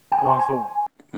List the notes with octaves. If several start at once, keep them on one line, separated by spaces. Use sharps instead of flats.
G5
G#5
C#5
C5
G#5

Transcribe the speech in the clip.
あ、そう。